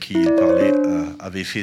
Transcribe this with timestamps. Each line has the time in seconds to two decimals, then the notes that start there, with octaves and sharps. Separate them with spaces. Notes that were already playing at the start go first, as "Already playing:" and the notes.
0.15 E4
0.26 D5
0.38 C#5
0.49 C5
0.61 D4